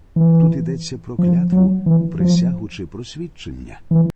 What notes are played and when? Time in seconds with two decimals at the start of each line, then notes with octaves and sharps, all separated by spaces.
0.16 E3
1.19 F3
1.52 F#3
1.86 E3
2.20 F3
3.91 E3